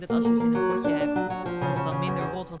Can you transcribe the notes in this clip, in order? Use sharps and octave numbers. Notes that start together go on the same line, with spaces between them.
A#3
A#3
A#3
F#3
A#3
D4
D4
F#3
F#3
F3
C#3
C#3
C#3
E2
E2